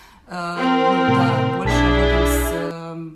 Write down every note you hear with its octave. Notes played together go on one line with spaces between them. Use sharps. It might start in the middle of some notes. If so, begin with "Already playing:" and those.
C4 A#4
A2 C3
B1 D4 E4 G#4 A5 B6